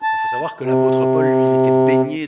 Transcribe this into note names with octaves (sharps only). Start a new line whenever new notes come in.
A5
C3